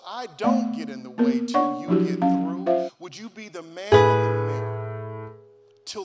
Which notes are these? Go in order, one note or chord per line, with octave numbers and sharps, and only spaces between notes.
A3 B3 D5 F5
A#3 B3 A#4
D4 C#5 D5 F#5 C#6
F3 F#3 D4 E4 F#4 G4
F#3 C#4 F5
F4 C5 E5 F5
A2 G#4 B4